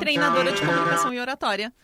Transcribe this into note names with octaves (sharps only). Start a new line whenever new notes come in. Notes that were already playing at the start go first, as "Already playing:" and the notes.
E3
F3
G3
D3
E3
E3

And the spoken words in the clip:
Treinadora de comunicação e oratória.